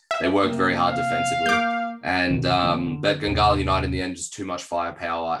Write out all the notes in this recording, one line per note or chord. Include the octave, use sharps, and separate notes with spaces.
E5
C3 A#3
F5
A#3 D6 G6
D2 B2 D#3
D3 F3 A#3 C#4
D3
D#2 A2 C3 B3